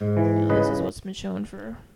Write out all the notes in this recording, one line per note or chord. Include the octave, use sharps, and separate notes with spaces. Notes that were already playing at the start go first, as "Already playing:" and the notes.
Already playing: G#2
E3
C#3 B4 D#5